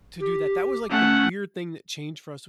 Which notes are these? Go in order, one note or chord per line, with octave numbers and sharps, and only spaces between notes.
G4
A3 C#4 F#5